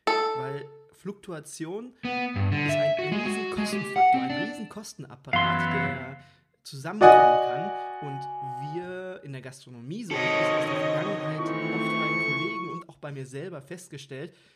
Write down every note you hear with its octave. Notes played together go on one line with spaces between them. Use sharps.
A4
B3
G2
D3
E5
F#4
G#3
F#4
G#3
G4
F#5
C4
D4
F#2 E3 B3 F5 C6
F#4 D5 D#5 F#5 G#5
D#3 C4 F#4 A4 C#5 D#5
E3 A3 C4 E4 F4 C#6